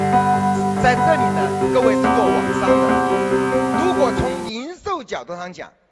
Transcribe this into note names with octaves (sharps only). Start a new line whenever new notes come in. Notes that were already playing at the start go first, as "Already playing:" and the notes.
Already playing: G2 D3 G3
B3
G2
G3
D3
B3
G2
G3
C3
C4
E2
G3
C3
C4
E2
G3
C3
C4
E2
G3
F3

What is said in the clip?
在这里呢，各位是做网商的，如果从零售角度上讲，